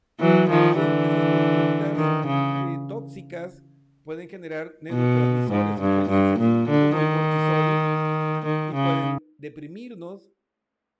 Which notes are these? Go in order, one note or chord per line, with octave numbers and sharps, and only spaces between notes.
E3 F#3
D#3 F3
D3 E3
D#3
C#3
B2
G#2
G2
G2
A#2
D3
D#3
D#3
C#3